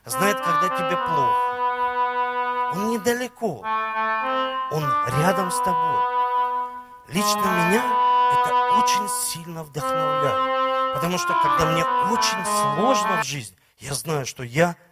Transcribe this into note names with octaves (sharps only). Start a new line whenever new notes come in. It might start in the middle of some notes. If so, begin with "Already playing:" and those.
C4
D4
C4
B3
A3
A3
C4
D4
C4
B3
G#3
G#3
A3
B3
C4
F4
E4
D4
C4
B3
B3
A3
G#3
G#3
A3